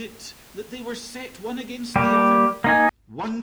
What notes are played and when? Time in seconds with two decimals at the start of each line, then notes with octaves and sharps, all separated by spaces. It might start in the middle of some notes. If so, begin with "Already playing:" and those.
1.96 G3 A#3 G4
2.64 A#3 D#4 G#5